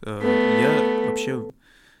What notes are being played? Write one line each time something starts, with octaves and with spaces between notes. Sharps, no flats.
A3 B3